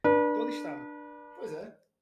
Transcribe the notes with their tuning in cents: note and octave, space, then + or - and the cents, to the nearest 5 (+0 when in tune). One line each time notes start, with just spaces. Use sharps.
D4 +15 B4 -35